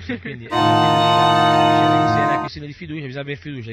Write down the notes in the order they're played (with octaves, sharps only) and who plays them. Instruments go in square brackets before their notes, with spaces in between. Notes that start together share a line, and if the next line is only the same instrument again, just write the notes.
[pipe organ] A2 D#3 [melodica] D#4 F4 [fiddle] F#5 A5